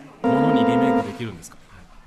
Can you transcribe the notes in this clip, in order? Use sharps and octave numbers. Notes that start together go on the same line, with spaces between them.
A3 B3 C4 A#4 F5